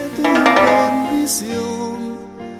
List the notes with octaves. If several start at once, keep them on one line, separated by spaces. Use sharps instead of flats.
E3
D#3
A#3
G3
G#3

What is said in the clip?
tu bendición.